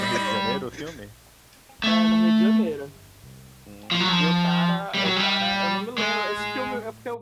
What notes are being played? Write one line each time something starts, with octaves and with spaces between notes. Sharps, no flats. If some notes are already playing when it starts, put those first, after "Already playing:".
Already playing: G3
A3
F3
F#3
F3
G3
F#3
G3
G#3